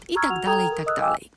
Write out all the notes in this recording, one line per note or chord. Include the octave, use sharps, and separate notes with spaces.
A#5 C#6 E6 F6 G#6
F#4 F#5 F7
A4 G5 A#5 D#6 G#6 F7
A#4
D#5 D#6 E6 F#6
D#5 F5 G5 G#5 D6 E6